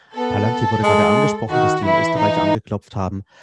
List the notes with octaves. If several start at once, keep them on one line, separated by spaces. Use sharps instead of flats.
B3 A4
G#3
D#3 F#4
E3 E4
D#4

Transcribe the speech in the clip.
Palantir wurde gerade angesprochen, dass die in Österreich angeklopft haben.